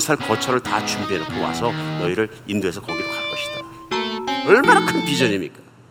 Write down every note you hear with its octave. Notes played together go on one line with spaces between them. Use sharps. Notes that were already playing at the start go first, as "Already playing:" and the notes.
B3 C#4
G#2 B3
D#4 D#5
E2
D#2
E4 D5 C6
A3 A#3 F#4 A5 A#5 E6
C4 C#4 G#5
F3 A3 D#4 E4 F#4 A4
C#5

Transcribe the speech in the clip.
살 거처를 다 준비해 놓고 와서 너희를 인도해서 거기로 갈 것이다. 얼마나 큰 비전입니까?